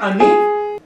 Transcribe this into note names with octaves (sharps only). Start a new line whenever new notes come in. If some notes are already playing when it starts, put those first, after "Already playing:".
G#4